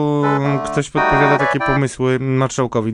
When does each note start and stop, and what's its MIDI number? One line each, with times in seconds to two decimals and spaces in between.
0.22 0.37 56
0.22 0.37 69
0.22 0.37 71
0.43 0.78 50
0.43 0.78 57
0.96 1.36 55
0.96 1.36 57
0.96 1.36 63
0.96 1.36 66
0.96 1.36 79
0.96 1.36 87
1.39 1.53 71
1.39 1.53 73
1.39 1.53 74
1.39 1.53 76
1.39 1.53 80
1.60 1.76 64
1.60 1.76 74
1.60 1.76 79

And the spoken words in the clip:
ktoś podpowiada takie pomysły marszałkowi.